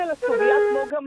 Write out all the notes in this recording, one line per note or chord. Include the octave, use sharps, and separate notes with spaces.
B4
A#4
G#4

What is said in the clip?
על הסוגיה, כמו גם